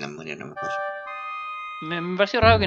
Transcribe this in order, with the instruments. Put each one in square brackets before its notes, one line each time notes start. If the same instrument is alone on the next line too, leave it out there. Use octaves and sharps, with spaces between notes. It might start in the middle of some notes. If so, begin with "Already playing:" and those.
[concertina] D5 G5
C6 D#6
[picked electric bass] F#2 A3